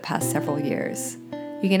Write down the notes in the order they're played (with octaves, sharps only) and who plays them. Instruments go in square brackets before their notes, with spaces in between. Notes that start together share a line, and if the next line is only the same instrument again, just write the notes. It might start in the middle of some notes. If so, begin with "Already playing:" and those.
[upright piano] B2 B3 E4 [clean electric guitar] C4
[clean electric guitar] D4
C4
D4